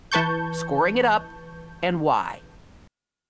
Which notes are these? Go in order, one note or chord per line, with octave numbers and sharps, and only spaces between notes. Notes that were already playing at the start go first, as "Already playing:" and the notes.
E3 B4 A5 C#6 G6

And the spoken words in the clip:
scoring it up, and why?